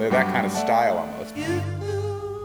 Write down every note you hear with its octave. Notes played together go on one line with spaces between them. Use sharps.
G2 F#3 G3 F#5 G5 D6
A3 D5 E5 F#5 A5